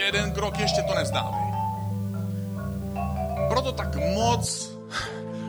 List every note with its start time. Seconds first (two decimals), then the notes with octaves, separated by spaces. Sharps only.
0.11 D2 C#3 E3 G3
0.52 D2 C#3 E3 G3 G5
0.61 E5 F#5
0.72 D#5 F5
0.82 D5 E5
0.92 G#2 F3 C#5 D#5
1.12 G5 A5
1.33 G#2 F3 G#5 A#5
1.53 G5 A5
1.73 G#2 F3
2.14 G#2 F3
2.56 D#2 C#3 F#3
2.96 D#2 C#3 F#3 F5 G5
3.16 E5 F#5
3.29 F5
3.37 D#2 C#3 F#3 D5 E5
3.77 D#2 C#3 F#3
3.98 D5 E5
4.18 A2 E3 G3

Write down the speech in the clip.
jeden krok, ještě to nevzdávej. Proto tak moc